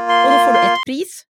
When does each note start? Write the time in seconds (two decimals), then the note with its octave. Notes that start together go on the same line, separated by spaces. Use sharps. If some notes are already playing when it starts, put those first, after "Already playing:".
Already playing: A#3 F4
0.09 C6
0.30 C6
0.54 C6